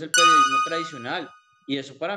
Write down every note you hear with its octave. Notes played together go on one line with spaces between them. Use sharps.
D#6 F#6